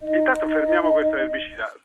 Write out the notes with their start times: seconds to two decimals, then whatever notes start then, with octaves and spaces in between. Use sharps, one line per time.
0.01 D#4 D#5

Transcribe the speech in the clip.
Intanto fermiamo questo erbicida.